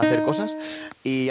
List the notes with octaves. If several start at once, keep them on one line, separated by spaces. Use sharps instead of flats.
D#4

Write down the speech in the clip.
hacer cosas. Y